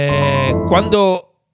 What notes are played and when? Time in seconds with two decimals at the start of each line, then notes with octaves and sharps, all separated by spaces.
0.09 G1 C6
0.22 B5
0.35 C6
0.47 F2 E3 A3 E4